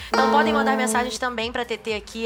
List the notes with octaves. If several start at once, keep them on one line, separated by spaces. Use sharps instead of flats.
A3 C4 A#4